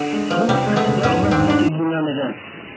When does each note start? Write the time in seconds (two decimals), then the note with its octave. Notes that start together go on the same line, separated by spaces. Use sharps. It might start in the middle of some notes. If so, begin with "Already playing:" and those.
Already playing: D3
0.13 G#3
0.30 F3 B3
0.48 C3 G3
0.66 G#3
0.76 A3 B3
0.86 C3
1.03 G#2 B3 C#4
1.23 G#2
1.31 C4 D4
1.40 G#2
1.50 D4